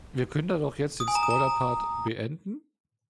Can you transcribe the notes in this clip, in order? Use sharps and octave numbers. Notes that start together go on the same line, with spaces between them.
D#6
G#5
A#5
D#6
A#5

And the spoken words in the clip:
wir können da doch jetzt den Spoiler-Part beenden.